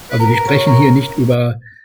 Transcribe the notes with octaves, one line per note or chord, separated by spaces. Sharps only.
B4
A#4
F#4 A#4 C#5
A#4